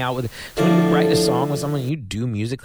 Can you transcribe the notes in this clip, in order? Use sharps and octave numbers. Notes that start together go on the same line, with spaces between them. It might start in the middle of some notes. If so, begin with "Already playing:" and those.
A2 D3 F3 A#4 D5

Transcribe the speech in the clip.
out with? Because when you write a song with someone, you do music.